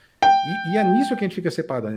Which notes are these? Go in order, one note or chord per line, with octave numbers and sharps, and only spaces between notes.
G5